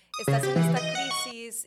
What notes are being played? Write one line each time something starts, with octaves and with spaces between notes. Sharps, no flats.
D#6
C#3
G4
E3
D#5
F#5
C#6